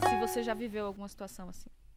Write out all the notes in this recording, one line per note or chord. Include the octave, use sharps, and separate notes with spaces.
F#4 G#5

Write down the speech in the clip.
se você já viveu alguma situação assim.